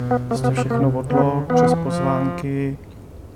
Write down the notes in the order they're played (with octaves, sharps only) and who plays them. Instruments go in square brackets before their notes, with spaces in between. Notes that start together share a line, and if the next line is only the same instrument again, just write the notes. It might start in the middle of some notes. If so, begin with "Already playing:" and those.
Already playing: [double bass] B2
[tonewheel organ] B3
[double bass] C3 [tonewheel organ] A#3
[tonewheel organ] B3
B3
[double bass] C3 [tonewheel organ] A#3
[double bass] D3 [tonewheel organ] B3
[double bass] E3 [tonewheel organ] B3
[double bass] F3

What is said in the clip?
Prostě všechno od log, přes pozvánky.